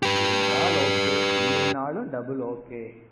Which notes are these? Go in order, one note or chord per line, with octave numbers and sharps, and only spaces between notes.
G4 B4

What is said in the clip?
இருந்தால் ஓகே இல்லைனாலும் டபுள் ஓகே